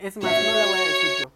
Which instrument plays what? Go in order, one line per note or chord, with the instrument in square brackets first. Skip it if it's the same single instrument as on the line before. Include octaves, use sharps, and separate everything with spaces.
[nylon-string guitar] F#4 E5 [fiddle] C#5